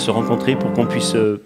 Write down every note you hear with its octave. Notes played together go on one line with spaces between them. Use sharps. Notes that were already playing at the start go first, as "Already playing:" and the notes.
Already playing: C2 C3 D#3
C6
C2 C3 D#3 D6
G2 D3 F3
G2 D3 F3 D#6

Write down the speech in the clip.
se rencontrer, pour qu'on puisse euh,